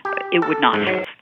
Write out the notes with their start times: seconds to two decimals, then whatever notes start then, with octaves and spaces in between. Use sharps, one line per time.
0.05 G4
0.42 A4
0.74 G#2
0.87 F#3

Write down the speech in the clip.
it would not have.